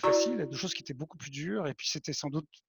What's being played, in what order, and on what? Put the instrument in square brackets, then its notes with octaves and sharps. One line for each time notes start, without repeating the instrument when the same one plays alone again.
[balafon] E4 F#4 D5 A#5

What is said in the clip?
facile, des choses qui étaient beaucoup plus dures, et puis c'était sans doute